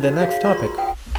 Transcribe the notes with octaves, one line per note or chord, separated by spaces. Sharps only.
D#4 F#4 A#4
F#4 G#4 C#5 F5
F4 A#4 B4 D5 A#5 C#6
C6
B4 F#5 G5 D#6